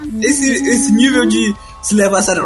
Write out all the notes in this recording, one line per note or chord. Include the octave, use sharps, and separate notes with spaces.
A3
D4
C#4
A#3
C#4
D4
E4
E4